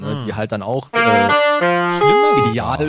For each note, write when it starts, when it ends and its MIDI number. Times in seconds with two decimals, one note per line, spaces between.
0.94 1.24 58
1.28 1.56 62
1.61 2.01 53
2.01 2.47 68